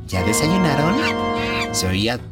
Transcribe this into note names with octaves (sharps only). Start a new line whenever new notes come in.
G#2 F#3 A#3 F4 C5 C6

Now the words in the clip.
¿Ya desayunaron? Se oía